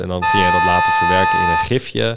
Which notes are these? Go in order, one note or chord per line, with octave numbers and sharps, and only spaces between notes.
A5 D#6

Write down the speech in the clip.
En dan ging jij dat later verwerken in een gifje.